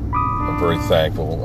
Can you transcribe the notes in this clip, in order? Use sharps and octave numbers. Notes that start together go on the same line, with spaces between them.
B5 D6 D#6
D4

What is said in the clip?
I'm very thankful.